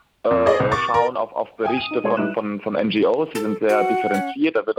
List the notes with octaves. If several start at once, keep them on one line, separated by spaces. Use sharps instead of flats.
F2
G#4 D5 D#5
C2
C#6 D6 A6
A#4
E5 G5 G#5 D#6
D#7
D#4
G#3 A4 C#5 C6
G3 D#4 E4 B4 F#6 E7
A4
F#4 F#5
C#4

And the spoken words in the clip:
äh, schauen auf, auf Berichte von, von, von NGOs, die sind sehr differenziert, da wird